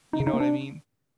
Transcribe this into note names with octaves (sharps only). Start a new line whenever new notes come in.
D#4
C#3
D#4
A#3
D4